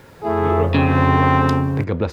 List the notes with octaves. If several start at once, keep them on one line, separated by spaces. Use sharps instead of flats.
F2 A3 E4 G#4
D2 C#3 C4